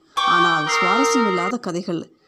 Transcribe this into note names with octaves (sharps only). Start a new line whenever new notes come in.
G5 C#6 D6
A#4 D#6 E6 C7